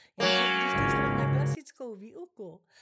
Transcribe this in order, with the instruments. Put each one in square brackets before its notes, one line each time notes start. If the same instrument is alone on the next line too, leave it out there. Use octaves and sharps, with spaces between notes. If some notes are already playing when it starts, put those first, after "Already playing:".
[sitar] F#3 A#3 [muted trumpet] C#4
[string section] G#1 C#2
[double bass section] C#3